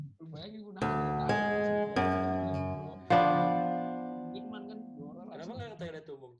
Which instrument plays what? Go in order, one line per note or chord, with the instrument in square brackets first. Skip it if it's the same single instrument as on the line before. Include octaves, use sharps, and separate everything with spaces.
[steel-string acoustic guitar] D2
G#3
F#2
[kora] F3 B3 D4